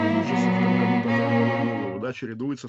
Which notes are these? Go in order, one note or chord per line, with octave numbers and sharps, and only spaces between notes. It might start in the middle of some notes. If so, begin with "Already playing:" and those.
Already playing: G#2 A#3 E4
A#2 F#3 B3
A#2 A#3 C#4